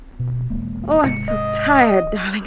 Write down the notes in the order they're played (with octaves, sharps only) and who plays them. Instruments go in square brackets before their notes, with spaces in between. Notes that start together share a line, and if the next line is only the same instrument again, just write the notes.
[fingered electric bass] B2
E1 G#3 A#3
[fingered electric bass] G#2 C3 G#3 [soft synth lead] C#7
[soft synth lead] D#5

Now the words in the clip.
Oh, I'm so tired, darling.